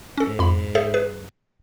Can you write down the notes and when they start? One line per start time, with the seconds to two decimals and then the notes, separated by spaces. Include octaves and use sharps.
0.18 C#4 A4
0.39 F2 B5
0.75 G#4 A4 C5 E5
0.94 G#4 B4